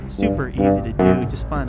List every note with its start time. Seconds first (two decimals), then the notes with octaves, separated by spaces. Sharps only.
0.18 G2
0.59 G2
0.99 F#2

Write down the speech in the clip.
Super easy to do. Just find